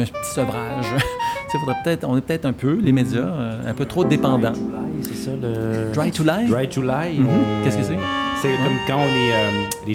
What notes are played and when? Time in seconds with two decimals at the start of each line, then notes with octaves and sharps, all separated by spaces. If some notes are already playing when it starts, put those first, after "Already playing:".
0.14 D5
0.38 C4
0.54 A4
0.69 C#4
0.84 F4
1.01 B4
1.19 A#5
1.35 C#5
1.50 A#5
1.69 G5
2.84 C3
4.03 G3 A3 C4 E4 G4
7.26 G#4
7.98 C#4 D5
8.43 G3 A#5
8.96 A#4 A#5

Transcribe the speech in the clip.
a un petit sevrage. Faudrait peut-être, on est peut-être un peu, les médias, euh, un peu trop dépendants. July, c'est ça le. Dry to Lie? Dry July. On- Qu'est-ce que c'est? C'est Ouais. comme quand on est. euh, les